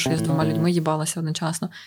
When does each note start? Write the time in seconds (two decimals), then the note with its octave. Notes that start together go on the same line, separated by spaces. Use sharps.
0.06 C3
0.17 A2
0.29 C#3
0.41 A2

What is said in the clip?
що я з двома людьми їбалася одночасно.